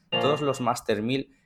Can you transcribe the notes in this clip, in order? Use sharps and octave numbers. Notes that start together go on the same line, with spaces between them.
A#2 F3 A#3 C#4 F4 A#5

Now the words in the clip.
todos los Master 1000,